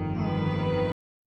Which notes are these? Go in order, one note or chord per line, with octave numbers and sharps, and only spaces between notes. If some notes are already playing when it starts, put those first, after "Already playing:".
Already playing: G1 F2 D#3
B4